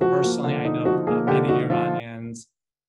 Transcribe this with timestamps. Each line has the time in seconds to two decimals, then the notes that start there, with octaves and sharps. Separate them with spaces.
0.01 F3 F#4
0.23 A#3
0.44 D3
0.65 D#4
0.85 F3 F#4
1.07 A#3 G#4
1.27 D3 G4
1.48 D#4 F#4
1.70 F3 F4